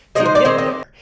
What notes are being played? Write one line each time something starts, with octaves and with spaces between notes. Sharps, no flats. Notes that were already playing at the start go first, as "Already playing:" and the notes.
F3 G#3 D#4 D#5
C5
D5
D#3 G#3 C4 C5
D#5